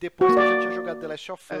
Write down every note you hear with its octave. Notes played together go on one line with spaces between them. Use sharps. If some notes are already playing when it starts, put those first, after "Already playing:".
F#4
A#3
D5